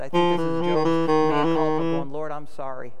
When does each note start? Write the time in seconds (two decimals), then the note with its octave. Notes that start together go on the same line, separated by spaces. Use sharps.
0.14 F3
0.37 E3
0.61 F3
0.75 D#3
0.84 E3
1.08 D#3
1.31 D3
1.44 E3
1.55 D#3
1.79 E3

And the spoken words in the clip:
I think this is Job's mea culpa going, Lord, I'm sorry.